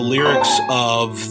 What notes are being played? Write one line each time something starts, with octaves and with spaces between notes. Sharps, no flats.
C#6
C5
G5
A5
G#5